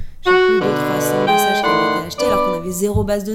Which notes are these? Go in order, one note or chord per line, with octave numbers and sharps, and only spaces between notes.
F#4
B2 D3
G#3 G5
A2 D#3 A3 D5 F#5 C6
B3 D4 B4 D5